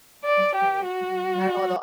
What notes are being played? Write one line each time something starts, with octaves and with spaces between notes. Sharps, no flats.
D5
G4
F#4